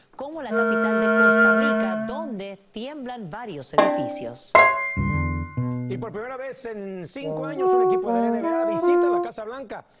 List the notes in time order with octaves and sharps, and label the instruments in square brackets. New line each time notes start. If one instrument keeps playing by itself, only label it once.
[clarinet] A3 [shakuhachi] A#4
[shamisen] C4 D4 E4
[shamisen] C#5 E5 [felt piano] C6 C7
[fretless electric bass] D#1 C#2 G2
E2 D3
B2
[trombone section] D#3
F#4
A#3
E4
F4